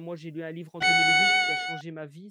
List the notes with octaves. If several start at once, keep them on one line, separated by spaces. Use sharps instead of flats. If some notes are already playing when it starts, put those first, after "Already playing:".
F#5 C#7